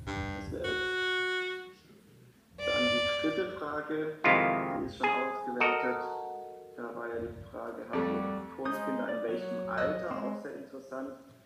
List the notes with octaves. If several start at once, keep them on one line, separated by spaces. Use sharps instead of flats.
G2
F#4
D5
F2 C3 D#3 G#3 E4 F4
G#4 G#5
F#4 A4 A#4 D#5
F2 G3 A3 F#4 D5
G#3 D#4 D#6 G6
D5
F#3 C#5
D#5 E6 F#6
G#3 C4